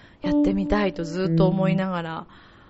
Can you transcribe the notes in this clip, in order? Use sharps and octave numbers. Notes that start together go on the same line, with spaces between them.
D4
E3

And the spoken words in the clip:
やってみたいとずっと思いながら、